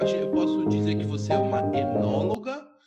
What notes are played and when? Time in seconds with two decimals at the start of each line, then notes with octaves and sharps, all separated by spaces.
0.01 G3 C5 D#5
0.33 D#4
0.66 G#2
0.98 G#2
1.30 G3 D#5 G5
1.52 D#5 G5
1.62 G2
1.73 C#5 F5
1.95 G#2 C5 D#5
2.11 A#4 C#5